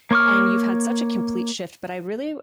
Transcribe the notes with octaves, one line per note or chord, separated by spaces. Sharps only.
A#3 C#5 C#6 D6 F6